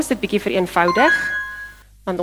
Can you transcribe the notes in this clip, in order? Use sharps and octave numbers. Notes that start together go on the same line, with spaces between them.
C6
F#6
G#6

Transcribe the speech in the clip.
is dit bietjie vereenvoudig, want